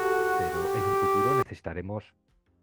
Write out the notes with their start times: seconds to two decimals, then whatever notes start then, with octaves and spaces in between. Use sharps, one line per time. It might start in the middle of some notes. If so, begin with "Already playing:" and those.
Already playing: F#4 G4 A4
0.52 G4